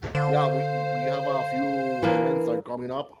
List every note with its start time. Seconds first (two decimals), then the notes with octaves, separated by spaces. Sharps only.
0.15 D3 C5 F5
2.03 E3 A#3 D4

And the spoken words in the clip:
Yeah, we, we have a few events that are coming up.